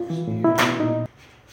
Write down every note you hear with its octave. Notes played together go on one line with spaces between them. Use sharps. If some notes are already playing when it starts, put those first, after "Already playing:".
Already playing: F4
E3
A2
B2 E4
B2
A#2 D#4